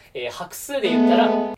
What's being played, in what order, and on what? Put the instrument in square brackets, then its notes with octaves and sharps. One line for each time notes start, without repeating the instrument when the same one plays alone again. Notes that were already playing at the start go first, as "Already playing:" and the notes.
[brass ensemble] G#3 A3 [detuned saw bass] B3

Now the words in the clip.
えー拍数で言ったら、